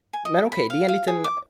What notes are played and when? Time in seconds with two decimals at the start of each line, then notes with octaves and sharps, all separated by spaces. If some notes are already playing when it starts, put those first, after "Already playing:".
0.13 G#5
0.25 D#5
0.52 B5
0.70 F5
0.88 F5
1.08 G#4
1.24 D6